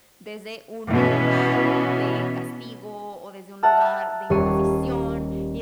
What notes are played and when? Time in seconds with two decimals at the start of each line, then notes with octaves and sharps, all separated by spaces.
0.90 B2 E3 B3 C#4
3.63 E5 F#5 A5 A#5 F6
4.30 D#1 G3 C#5 C7 D#7